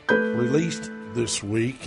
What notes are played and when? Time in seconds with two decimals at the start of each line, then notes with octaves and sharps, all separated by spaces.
0.09 A3 B4 B5 G6